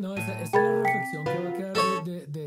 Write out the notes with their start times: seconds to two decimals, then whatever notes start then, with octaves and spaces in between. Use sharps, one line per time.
0.17 A2 F#3 D#7
0.53 C3 G#4 A#4 G5 B5 G#6 A6
0.85 G5 B6 C#7
1.26 F#3 F4 B4
1.75 F3 C#4 A4 C#5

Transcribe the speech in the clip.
no, esa, esa es la reflexión que va a quedar de, de,